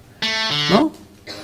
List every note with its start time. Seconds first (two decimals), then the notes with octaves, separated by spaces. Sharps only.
0.23 A3
0.51 D3